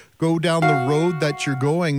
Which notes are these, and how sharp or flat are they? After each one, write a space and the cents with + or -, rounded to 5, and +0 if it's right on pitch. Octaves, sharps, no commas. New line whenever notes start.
F#4 +0 F5 +0